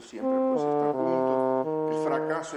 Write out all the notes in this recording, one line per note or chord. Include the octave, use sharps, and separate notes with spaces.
C4
D3
C3
D#3